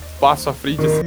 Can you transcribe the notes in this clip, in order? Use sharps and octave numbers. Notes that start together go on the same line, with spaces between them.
D#3